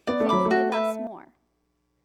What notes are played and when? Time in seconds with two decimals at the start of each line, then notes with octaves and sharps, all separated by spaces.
0.07 B3 D5
0.20 A3
0.29 F#3 B5 D6
0.45 A3
0.51 F#4
0.72 B4 E5